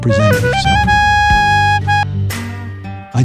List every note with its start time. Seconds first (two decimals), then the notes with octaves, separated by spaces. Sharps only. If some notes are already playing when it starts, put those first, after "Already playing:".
0.09 C#5
0.19 D#5
0.31 B4
0.42 B4
0.53 G5
0.64 G5
0.75 G#5
0.87 G#5
1.87 G#5